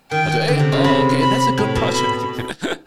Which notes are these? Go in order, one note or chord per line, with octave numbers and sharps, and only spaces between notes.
D#3 G5
D3
C3
C#3
C3 B5
B5
A2
B2
B5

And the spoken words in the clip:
他就哎、哦，OK，that's、a good project，